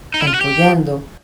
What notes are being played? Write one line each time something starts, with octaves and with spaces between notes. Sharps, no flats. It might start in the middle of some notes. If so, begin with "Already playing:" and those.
D#4
E4
F4
F#4
G4